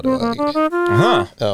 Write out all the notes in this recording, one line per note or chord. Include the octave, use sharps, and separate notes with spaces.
C4
A#3
D4
D#4
F4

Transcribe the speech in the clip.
ári var það ekki? Það, Já,